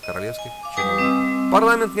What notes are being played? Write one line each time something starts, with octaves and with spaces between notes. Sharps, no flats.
D#5
G#5
F5 D6
G3 G4 B4 G#5 D6 D#6
G3 C4 D#5 D6 E6